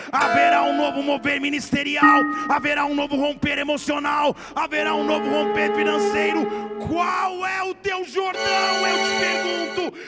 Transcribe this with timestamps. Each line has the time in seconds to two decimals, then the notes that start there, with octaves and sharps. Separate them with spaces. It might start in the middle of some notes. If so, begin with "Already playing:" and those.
0.21 B3 E4 A4 F5
2.02 D4 D#6 A#6
4.76 A3 G#4
8.34 A3 G4 C#5 F#6 B6 C#7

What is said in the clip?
Haverá um novo mover ministerial, haverá um novo romper emocional, haverá um novo romper financeiro. Qual é o teu Jordão? Eu te pergunto.